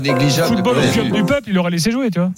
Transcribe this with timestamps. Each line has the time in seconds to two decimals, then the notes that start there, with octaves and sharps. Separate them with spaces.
0.08 B2 B3 F4 C5
0.43 B2 B3 F4 C5
0.76 C3 F3 C4 G4 C5
1.11 C3 F3 C4 G4 C5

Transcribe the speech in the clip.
négligeable. Football au club du peuple, il aurait laissé jouer, tu vois.